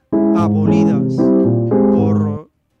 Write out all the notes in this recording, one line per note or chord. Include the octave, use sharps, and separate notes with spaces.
G#3 C#4 E4
G#2
E3 G#3 C#4
C3
G3 C4 E4 G4
A#2
G#3 C4 G4
G#2